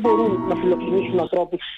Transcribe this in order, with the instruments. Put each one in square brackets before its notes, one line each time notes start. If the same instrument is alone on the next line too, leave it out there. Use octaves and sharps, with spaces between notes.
[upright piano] E4 [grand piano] A#5 C#6
[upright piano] B1
E4
B3
A#1
A#2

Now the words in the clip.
μπορούν να φιλοξενήσουν ανθρώπους